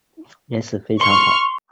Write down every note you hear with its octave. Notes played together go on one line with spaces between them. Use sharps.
C6 C#6 F6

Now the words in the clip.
也是非常好，